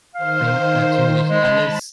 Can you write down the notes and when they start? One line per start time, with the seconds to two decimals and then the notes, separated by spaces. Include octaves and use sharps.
0.15 D#3 C5 F5
1.28 G#3 A5 B5